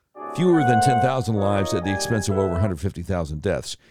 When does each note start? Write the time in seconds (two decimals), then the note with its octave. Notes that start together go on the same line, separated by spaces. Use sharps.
0.16 A2 C3 D4 F#4 G#4 D5
0.53 A3 A#3 C5 F#5
1.36 D#4 F4 A#4 C#5 D#5
1.82 G#2 G3 A#3 G4 D5 G#5
2.29 A4 B4 E5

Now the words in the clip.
fewer than 10,000 lives at the expense of over 150,000 deaths.